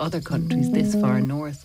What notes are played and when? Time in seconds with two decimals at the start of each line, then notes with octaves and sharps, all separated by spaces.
0.10 G#1
0.30 E3
0.51 B3
0.73 G#3
0.94 G#3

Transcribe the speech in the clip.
other countries this far north